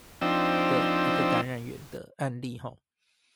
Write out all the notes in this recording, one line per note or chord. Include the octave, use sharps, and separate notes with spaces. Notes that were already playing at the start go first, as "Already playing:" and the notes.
F3 C4 D4 D#4 G5 E6